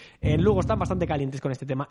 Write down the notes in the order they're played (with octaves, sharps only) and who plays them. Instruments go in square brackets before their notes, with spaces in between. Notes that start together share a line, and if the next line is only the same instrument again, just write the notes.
[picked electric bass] D2 G2 A#2 C#3